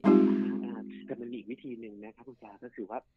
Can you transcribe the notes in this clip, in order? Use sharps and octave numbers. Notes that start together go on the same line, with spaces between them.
G3 G#3 C4 D#4 F4 G4